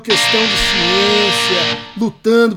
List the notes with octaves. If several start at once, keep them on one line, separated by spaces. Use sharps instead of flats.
A#3 D4